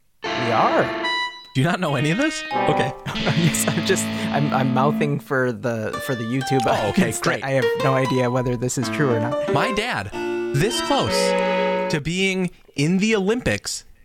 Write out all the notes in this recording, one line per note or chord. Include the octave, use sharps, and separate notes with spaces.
E4 F4 A4
B5
D#4
B2 G3 C4 G#5
A3 C#4
D5
G5
F4
A#4
C5
B5
A2
D4
D5
G3
C5
A#2 D4
E4 A#5 G6
F#3 G#4 B4